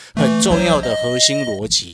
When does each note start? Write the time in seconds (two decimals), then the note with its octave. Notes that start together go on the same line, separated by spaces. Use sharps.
0.17 E3 A3
0.50 A#1 F#3 C5
0.83 D#5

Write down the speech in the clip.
很重要的核心逻辑。